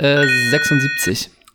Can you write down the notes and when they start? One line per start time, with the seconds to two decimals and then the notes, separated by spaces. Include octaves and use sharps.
0.17 F#6
0.23 A#6
0.29 D#7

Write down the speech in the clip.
Äh, 76.